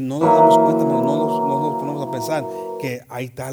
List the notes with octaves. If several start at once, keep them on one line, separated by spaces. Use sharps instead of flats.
E3 F#3 A#3